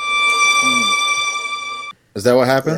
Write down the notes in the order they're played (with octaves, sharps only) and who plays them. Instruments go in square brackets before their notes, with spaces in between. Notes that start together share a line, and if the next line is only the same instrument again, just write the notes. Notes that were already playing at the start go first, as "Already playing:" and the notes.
Already playing: [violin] D6